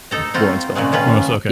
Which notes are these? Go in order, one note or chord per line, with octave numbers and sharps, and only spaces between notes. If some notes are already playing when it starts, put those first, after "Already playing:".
D#4 A4 A#5
C4 F4 F#4
A#2 C#3 F#3 G#3
D#3 C#4 F4 B4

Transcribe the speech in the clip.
Lawrenceville Lawrence. Okay.